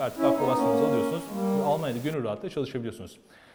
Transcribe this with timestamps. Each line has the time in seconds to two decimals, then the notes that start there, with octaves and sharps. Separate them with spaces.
0.17 C#4 E4
0.36 B3 D#4
0.55 A#3 C#4
1.27 G#3
1.30 G3 A#3